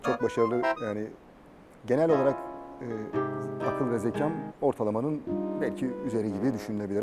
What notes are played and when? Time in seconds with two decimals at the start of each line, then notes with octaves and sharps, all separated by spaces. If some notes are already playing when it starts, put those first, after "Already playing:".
0.04 A#3 B3 C#5 D5 D#6 F6
0.19 B4
0.38 C6
0.51 F5
0.63 E4 C5 E5 G5 A#5 C6
0.77 D#6
2.09 C#4 E4 F4 D#5
2.90 G#4
3.13 G#2 C3 G4
3.60 D#4 E4 G4 D5
4.14 D#3 G#3
5.27 G3 D4 D#4 F4
5.86 B4
6.30 G#2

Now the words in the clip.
çok başarılı yani genel olarak e, akıl ve zekam ortalamanın belki üzeri gibi düşünülebilir